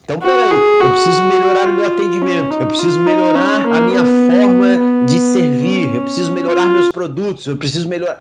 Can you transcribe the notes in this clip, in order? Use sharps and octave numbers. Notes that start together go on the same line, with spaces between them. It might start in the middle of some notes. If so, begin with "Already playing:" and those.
F#4
G#4
F#4
F4
C#4
D#4
F4
D#4
C#4
A#3
B3
B3
C#4
F4